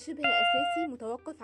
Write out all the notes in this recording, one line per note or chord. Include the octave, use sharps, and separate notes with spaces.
F5